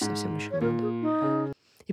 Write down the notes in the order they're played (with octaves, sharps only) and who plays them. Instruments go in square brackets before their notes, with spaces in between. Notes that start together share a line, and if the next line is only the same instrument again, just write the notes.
[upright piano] G#2
[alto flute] C#5
[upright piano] A#2 [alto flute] A#4
[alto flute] G#4
D#4
[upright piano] C#3